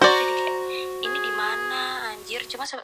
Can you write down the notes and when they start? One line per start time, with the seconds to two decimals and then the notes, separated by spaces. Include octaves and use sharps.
0.01 F#4 C5 D5 A#5
1.05 G#4